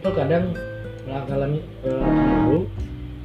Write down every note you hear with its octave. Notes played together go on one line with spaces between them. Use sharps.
D#1 A#3 C#4 D#4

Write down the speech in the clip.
itu kadang mengalami eh, cemburu